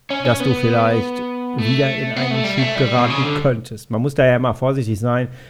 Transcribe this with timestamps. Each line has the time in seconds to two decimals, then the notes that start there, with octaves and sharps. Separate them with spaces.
0.10 C#4
0.25 C#4
0.40 B3
1.58 A3
2.16 B3
2.31 A3
2.44 G3
2.58 A3
2.75 G3
2.97 B2
3.10 C#3
3.22 D3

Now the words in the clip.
dass du vielleicht wieder in einen Schub geraten könntest. Man muss da ja immer vorsichtig sein.